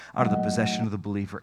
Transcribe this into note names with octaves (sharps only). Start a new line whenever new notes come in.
D#3 F#3 A3 D#5 F#5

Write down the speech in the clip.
out of the possession of the believer.